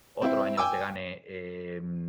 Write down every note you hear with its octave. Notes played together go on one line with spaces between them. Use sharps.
C4 E4
G5 G#5 D6 E6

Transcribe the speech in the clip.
otro año te gane, eh,